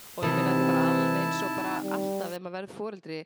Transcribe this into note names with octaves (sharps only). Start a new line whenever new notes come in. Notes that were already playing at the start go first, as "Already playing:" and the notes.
C3 D#3 E3 C4 E4 A5
G3